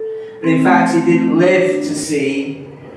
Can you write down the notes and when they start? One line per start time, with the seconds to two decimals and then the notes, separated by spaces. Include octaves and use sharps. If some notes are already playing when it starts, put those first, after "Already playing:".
Already playing: A4
0.44 C4
0.55 C4
0.66 A3
0.77 C4
1.30 D4